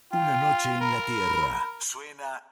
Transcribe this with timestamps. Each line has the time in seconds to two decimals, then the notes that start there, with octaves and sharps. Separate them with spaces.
0.12 F4 G5
0.81 A#4 B5